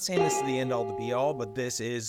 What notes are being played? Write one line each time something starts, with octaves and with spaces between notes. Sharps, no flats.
G4 F5 G#5